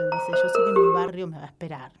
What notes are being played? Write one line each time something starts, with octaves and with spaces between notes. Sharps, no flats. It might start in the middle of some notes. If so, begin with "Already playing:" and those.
Already playing: C5
A#5
C5
A#4
G4